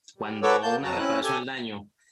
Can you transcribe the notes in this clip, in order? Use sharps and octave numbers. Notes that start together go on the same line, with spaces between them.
G3
F#4 A4 B4 C#5 D6 E6
A#3 A5 G6
F2 F#3 F#4 A5 A#5
C4 C#4 E4 F#6
G4 A4 G#5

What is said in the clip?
Cuando una reparación del daño